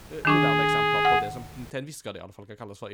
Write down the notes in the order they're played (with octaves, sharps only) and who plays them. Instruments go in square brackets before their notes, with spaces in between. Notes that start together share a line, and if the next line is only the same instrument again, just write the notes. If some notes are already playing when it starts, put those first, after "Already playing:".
[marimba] D#3 D4 C#6 [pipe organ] G#4
[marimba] F#5